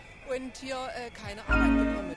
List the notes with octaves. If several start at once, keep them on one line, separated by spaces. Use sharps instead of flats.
G#1 A#3 C#4 D#4 F6 D#7